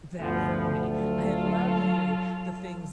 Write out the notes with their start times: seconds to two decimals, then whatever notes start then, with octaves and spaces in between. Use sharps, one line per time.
0.19 D2 G2 F3 B3
0.83 F#3 F4 A4